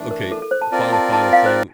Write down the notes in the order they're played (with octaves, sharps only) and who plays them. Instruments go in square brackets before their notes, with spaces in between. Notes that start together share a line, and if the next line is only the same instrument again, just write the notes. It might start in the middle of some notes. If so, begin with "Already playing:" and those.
Already playing: [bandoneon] E3 A3 D4
[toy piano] A#4
A4
A4
C5
A5
[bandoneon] C4 F4 A#4 D5 [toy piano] A5
[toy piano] A5
A5
F5
C5